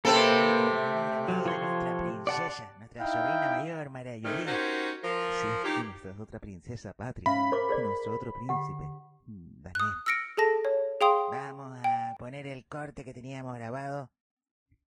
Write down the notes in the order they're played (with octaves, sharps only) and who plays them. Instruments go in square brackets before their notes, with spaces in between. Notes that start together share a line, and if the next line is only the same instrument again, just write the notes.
[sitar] C3 C4 A4 [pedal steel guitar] A#3 B4
[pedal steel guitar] A3
F#3
F3 C#5 C6
D5 F#5 A5
[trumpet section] D#4 E4 F5 G5
[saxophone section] G2 C3 D#3 E3 G3 A3
C#4 D#4 F#4 G4 A#4 C5
F3 A#4
E3 D#4 F4 G4
[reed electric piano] G#2 C#4 F5 [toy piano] E5 [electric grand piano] B5
[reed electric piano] A#4 [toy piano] C5 D6
[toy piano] G#4 C5 D5
[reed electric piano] D3 [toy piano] G4 F#5
[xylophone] D#6 F#6
E6 F6 A#6 C#7 D7
G#4 A4 A5 A#6
C#5
G#4 F5 G5 C6 D#6
G5